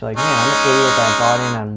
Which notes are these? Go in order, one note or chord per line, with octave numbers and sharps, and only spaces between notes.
G#3 C#4 D#4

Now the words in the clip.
you're like, man, I'm the idiot that bought in on